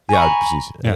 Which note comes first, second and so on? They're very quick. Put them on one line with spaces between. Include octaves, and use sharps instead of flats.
G#5 C#6 B5 A#5